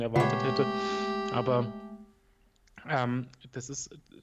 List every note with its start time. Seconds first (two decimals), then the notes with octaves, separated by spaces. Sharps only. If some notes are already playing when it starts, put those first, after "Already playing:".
0.16 A#2 C#3 G#3 A3 B3 G4 C#5 E5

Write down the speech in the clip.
erwartet hätte. Aber ähm, das ist,